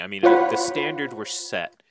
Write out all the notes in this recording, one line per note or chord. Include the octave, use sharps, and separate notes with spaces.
F4 C5 C#5 F#5 B5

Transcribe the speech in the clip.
I mean, uh, the standard was set.